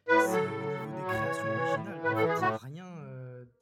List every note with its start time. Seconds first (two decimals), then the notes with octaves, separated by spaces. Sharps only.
0.08 A2 B4
0.25 F#3
0.33 A4
0.42 A2
0.57 F#3
0.74 A2
0.90 F#3
1.06 A2 C#5
1.22 E3
1.38 A2
1.55 E3
1.71 A2
1.88 E3
2.04 A2 B4
2.16 A4
2.20 E3
2.28 G#4
2.36 A2 F#4